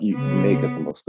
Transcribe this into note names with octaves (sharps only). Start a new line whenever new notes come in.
C#3 B3